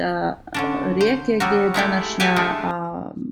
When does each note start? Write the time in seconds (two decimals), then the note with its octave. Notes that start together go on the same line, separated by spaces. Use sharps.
0.54 D3 C#4 D4
1.01 C5
1.40 F#3 G3 F#4
1.74 G#3 A3 E4 G4
2.20 G4 B4 E5 F#5 G#5 A5
2.36 G#3 A3 D4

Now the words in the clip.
uh, rijeke gdje je današnja uh,